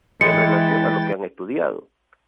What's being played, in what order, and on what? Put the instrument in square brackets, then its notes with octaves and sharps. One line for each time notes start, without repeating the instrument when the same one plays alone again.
[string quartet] E3 [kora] G#3 [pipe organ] G5 A6 [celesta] C#7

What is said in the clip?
en relación a lo que han estudiado.